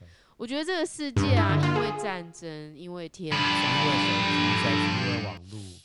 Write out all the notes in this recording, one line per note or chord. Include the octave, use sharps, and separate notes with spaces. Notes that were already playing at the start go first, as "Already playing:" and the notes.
G2
E4
D3
F4
G#4
G2 F3 D4 A4 B4